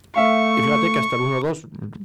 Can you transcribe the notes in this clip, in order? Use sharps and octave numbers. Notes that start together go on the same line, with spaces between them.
A3 E5 F5 C#6